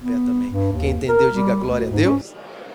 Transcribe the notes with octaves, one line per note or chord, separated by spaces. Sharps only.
B3
G2
D#2
A#4
G3
D2
G#2
C#4